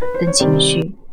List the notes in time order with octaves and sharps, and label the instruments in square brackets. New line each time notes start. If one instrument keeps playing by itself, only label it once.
[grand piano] B4
C5
C#5
[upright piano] C3 D#3 G3 [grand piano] C5 D5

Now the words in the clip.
等情绪